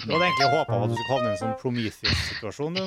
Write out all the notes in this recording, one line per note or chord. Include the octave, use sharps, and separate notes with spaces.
C6
F5
A#2
A#5
D#5
C4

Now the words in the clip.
for Du hadde egentlig håpa at du skulle havne i en sånn Prometheus-situasjon?